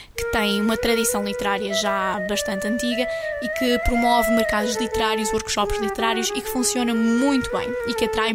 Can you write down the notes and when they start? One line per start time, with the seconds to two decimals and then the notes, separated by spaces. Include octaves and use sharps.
0.17 A#4
0.78 B4
0.93 A#4
1.09 B4
1.69 E5
1.84 E5
2.00 D#5
2.15 D#5
2.31 D5
2.92 E5
3.22 D#5
3.33 D5
3.43 D#5
3.53 E5
3.69 E5
3.83 F5
3.93 F5
4.04 E5
4.45 D#5
4.60 B4
4.74 A4
4.90 A4
5.62 G4
5.66 G#4
5.82 G4
5.97 G4
6.13 F#4
6.28 G#4
6.43 A4
6.58 G#4
6.88 A#4
7.50 B4
7.80 A#4
7.96 A4